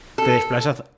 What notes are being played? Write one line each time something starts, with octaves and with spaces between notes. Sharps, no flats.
A4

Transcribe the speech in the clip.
te desplazas,